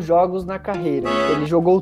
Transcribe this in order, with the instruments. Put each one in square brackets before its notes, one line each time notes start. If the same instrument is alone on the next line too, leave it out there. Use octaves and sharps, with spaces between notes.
[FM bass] F4
[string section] A3 B3 C#4 [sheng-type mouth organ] G#4 C#5 E5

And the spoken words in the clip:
jogos na carreira. Ele jogou